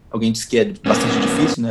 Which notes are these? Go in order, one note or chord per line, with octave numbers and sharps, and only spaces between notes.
A#3 B3 C#4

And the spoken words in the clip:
Alguém disse que é bastante difícil, né?